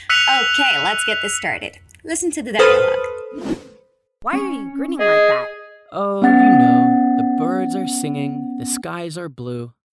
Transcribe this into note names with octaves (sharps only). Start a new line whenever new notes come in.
E6 F#6 B6 C#7 D#7 F7
A4 B4 C5 D#6 F6
C#4
G#4 D#5
B3 C#4 F#5 A6